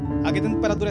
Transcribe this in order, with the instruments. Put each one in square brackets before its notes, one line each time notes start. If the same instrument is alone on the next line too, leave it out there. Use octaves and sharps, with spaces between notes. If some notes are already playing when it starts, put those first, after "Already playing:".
Already playing: [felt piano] C#3
[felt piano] D3 [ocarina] D4
[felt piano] D3 [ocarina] D#4
[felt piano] D3 [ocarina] E4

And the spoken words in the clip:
¿a qué temperatura